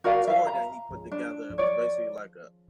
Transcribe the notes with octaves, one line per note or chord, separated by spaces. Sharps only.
F#4 A#4 D5 F5
E5 F5
A#5
D4
C#5 D5